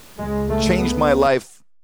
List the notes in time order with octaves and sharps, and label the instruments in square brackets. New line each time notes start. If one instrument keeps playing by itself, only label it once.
[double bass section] C#2 C#3 G#3
A3
B3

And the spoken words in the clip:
changed my life